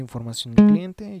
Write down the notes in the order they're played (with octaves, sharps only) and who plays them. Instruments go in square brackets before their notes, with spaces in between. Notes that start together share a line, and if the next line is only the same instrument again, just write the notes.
[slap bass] G#3